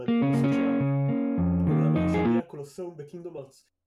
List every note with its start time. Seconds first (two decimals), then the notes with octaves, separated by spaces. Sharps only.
0.08 A#3
0.22 C#3 C#4
0.33 A#3
0.44 C#4
0.51 A#3
0.80 C#3
1.09 A#3
1.38 F2
1.67 D#3 A#3
1.96 F2 D#4
2.14 G#4
2.25 A#3 F4